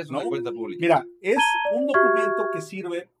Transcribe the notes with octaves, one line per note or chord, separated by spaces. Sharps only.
F4
A5 A#5 G#6 D#7 G7
D5
F#4 G4 E5 C#6 F6 G#6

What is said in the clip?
es una ¿No? cuenta pública? Mira, es un documento que sirve